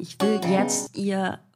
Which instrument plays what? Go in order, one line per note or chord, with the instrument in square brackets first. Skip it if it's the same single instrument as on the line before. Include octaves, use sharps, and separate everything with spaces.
[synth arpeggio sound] C#4 C#5 [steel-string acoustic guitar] F#4
[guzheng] C#3 F#3 G3 [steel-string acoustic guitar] D#4
[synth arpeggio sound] B3 [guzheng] D4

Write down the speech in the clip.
Ich will jetzt ihr